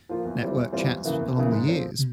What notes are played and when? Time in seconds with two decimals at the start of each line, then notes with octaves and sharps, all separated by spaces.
0.09 F3 A#3 F4
0.25 E2
0.41 E3 G3 C4 F4
0.57 E2
0.73 E3 G3 C4 F4
0.89 E2
1.05 C#3 E3 A#3
1.21 E2
1.37 C#3 E3 A#3
1.52 G#2
1.68 F3 C4